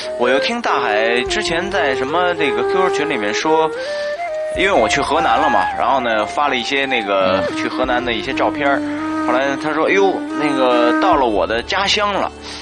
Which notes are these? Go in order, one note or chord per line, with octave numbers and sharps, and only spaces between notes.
D#5
C5
G#4
G4
F4
G#4
G4
A#4
G#4
G#4
G4
G#4
A#4
C5
D5
F5
D#5
F5
F5
G5
G#5
G5
F5
G5
G5
F5
D5
D#4
D#4
D#4
F4
D#4
D4
D#4
D#4
D4
D#4
D#4